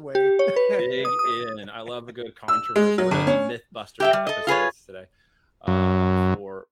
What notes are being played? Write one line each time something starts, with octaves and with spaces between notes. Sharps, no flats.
G4
C#5
B4
D#6
D#6
E6
G#3
F#3
G1
C#4
G4 E5 G5
G3
A4 D#5
F4 G#4 B4 C#5
F#2